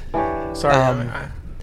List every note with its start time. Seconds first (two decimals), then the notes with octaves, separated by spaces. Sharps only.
0.14 E3 D4 G4 C#5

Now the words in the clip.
Sorry. Um, I, I,